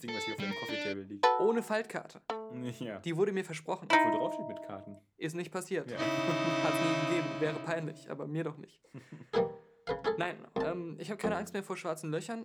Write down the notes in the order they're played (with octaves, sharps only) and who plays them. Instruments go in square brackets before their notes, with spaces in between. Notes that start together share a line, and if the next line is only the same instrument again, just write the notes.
[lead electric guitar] A4
G3
A#4
D4
[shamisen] F#4 A4 B4
A3
[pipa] D#4 E4
[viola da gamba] C#3 D#4 E4
[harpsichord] E3 G3 A#3 D#4 E4 G#4
C#3 B4 F5
C#4 E4 G#4 A4
C2 A5
F2